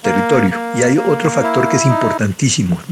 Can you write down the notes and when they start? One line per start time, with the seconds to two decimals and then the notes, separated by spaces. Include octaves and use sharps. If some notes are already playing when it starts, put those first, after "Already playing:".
0.04 A#3
0.51 A#3
0.97 A#3
1.43 E4
1.90 D#4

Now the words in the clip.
territorio. Y hay otro factor que es importantísimo,